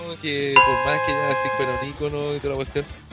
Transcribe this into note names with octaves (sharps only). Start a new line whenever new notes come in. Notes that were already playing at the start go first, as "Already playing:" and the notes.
C5 G#5 B5